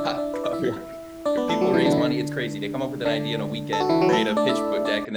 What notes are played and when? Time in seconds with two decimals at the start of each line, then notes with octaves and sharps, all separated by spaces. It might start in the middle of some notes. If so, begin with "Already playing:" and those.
Already playing: D4 E4 D5 E5
0.17 D4 D5
0.34 B4
0.44 D5
0.53 E4 E5
1.25 D4 D5
1.37 B3 B4
1.49 A3 A4
1.61 F#3 F#4
1.74 E3 E4
1.86 D3 D4
1.92 E4
1.97 D3 D4
3.05 D3 D4
3.73 A4
3.80 F#4
3.89 E3 E4
4.01 F#3 F#4
4.09 B4
4.13 A3 A4
4.37 D4 D5
4.49 E4 E5
4.85 D4 D5